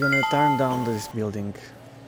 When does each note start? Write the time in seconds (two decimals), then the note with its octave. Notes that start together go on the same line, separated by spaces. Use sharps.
0.02 F6
0.12 C7
0.23 A5
0.33 A5